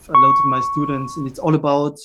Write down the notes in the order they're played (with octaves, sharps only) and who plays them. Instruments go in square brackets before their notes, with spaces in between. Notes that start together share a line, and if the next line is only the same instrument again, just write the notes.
[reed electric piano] C#6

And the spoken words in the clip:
a lot of my students. And it's all about